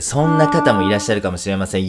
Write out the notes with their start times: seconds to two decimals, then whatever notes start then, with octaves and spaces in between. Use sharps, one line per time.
0.19 D4